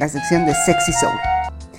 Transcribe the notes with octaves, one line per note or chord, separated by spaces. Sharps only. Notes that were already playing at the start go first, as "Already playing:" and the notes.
G#5
F#5
F5
F5
A#5
F#5